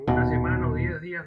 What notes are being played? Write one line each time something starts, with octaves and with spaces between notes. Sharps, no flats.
D#1 B2